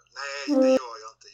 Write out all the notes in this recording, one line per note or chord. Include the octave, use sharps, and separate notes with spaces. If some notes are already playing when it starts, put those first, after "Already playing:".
D4
C4